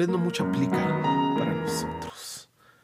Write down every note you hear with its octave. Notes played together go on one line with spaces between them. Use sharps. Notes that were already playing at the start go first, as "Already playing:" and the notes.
A#3
F#2
D#3 F#3 B3
C#3 A#5
E3 A#3
E2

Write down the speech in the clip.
vez no mucho aplica para nosotros.